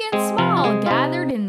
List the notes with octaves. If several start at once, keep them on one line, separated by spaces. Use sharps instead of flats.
G#3 C4 G#4
C3 F3 F4
F4
G#3 G#4
F4
C3 D#4